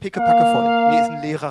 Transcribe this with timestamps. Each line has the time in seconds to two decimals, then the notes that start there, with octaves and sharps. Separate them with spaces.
0.18 A#3 F5